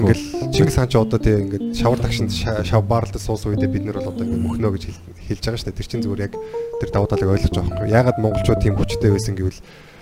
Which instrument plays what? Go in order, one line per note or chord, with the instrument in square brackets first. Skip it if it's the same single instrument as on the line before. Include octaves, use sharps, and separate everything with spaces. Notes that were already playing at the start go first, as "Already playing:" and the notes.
[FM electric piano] D4
F4
[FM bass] C3 [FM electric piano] E4
[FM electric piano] G4
F4
A3
D4
D4
A#3
A#3
[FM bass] A#2 [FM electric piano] A#3
[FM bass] G2
E2
F2
F2
A2
G2
A2
[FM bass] G2 [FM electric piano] C4
[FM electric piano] D4
C4
A#3
[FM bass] E2
F2
[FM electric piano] A#3
A4
A#4
A#4
A4
G4
E4
[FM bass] F2 [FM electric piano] F4
[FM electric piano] E5
E5
F5
[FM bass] G2 [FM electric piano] E5
[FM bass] F2
[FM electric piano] E5
[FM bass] G2
[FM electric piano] D5
A#4
[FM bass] G2
[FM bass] A2 [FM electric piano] A4